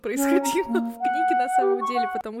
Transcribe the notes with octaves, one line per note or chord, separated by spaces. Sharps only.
C#4
A#5
A#3
F#5
G4
C#6
F#5